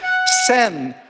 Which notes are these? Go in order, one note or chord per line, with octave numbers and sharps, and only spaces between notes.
F#5